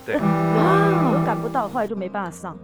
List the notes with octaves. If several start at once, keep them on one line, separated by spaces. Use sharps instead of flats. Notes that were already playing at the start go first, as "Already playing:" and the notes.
E3 G3